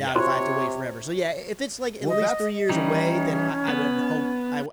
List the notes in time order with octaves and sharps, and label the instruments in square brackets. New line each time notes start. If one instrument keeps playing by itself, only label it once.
[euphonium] C3 [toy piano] F4 C5 C6 [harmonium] C#5
[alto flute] D#5
[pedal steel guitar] E3 G3 D#4 [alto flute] C#4
[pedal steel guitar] B3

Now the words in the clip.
out Yeah. if I have to wait forever. So yeah, if it's like at Well, least three years away, then I, I would hope I